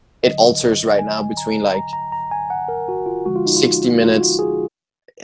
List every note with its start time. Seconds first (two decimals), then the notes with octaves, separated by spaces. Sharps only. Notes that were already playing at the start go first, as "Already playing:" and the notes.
0.24 D3 F#3 D#5
0.99 G#5
1.37 A#5
1.75 A#5
1.93 A#5
2.12 A#5
2.32 G#5
2.50 F#5
2.68 A#4
2.88 F#4
3.06 F4
3.26 D3 F3 G#3 F#4
3.36 F4
3.46 D#4
3.56 F4
4.01 F4
4.20 F#4
4.39 G#4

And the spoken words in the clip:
it alters right now between like 60 minutes